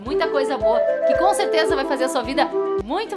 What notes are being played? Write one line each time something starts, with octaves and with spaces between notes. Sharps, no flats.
G4
A4
E5
D5
C5
E5
C5
A4
G4
E4
E4
E4
G4